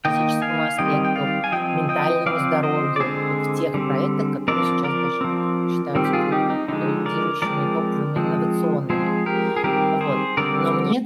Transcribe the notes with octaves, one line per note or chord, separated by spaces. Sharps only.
D#3 A#3 D#5 G5
F5 G#5
D#3 G3 C4 D#5 G5
G5
D5 F5
G#5
F3 C4 D#5 G5
D#5 G5
F3 C4 D5 F5
C5 D#5
D5
D3 G#3 C4 G#4 C5
D3 G3 C4
F3 C4 A#4 D5
A#4 D5
F3 C4
D#3 G3 C4
G4
F4 G#4
D#4 G4
D#4
D3 F3 G#3 D#4
A#4 D5
F3 G#3 C4 A#4 D5
F3 G#3 C4
F3 G#3 C4 G#4 C5
G4 A#4
G#4
D#3 G3 C4 G4 A#4
G#4 C5
D3 G3 C4 A#4 D5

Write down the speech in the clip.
физическому аспекту, ментальному здоровью вот в тех проектах, которые сейчас даже вот считаются т лидирующими, топовыми, инновационными. Вот. Но мне